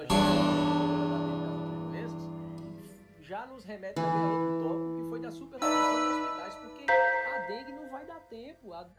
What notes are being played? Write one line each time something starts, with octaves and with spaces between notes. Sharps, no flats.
E2 G2 D4 C#5
E3
D#4 B4 D5 E5 A5 E6
C5 F5 A#5 G6 B6